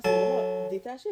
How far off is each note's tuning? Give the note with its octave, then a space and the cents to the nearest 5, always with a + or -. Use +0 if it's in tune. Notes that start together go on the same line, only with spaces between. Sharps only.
F#3 -10 A4 +0 A5 -45